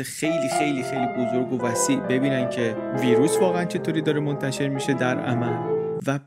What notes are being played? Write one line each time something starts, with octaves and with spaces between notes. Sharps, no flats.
F3 E5
F3 F5
C3 E5
F5
G#3
E5
F3
F3 B4
C5
B4
G#3 B4
D5
F3
E5
B2 D5
C5
G#3
E4
B2 G#4
A4
G#4
B2 A4
G#4
G#3 C5
C3
C3
G#3
G#3 D5
G#4
E3
E4
A2 D4
F4
E3
G#4
C3 A4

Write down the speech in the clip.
خیلی خیلی خیلی بزرگ و وسیع ببینن که ویروس واقعا چطوری داره منتشر میشه در عمل. و